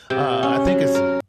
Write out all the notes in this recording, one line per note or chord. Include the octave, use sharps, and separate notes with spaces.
C3
C#4
F#3
A#4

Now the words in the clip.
uh, I think it's